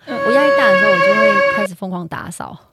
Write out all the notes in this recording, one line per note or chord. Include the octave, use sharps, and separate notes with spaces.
C#5